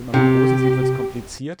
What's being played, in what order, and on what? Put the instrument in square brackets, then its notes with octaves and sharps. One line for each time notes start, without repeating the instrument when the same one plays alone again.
[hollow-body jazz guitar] C3 [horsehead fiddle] G4